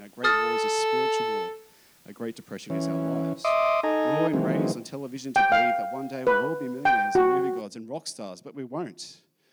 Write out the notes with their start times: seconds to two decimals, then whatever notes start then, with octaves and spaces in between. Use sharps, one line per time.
0.24 A4 D#6 F6 A6
2.70 E3 C#4
3.45 D#5 E5 C6 D6 D#6
3.84 D#4 A4 D#5 G#5 A#5
4.34 D#3 E3 F#3 G#3 A#3 C4
5.36 G5
5.52 F5
6.27 B4
6.85 G5
7.15 F#4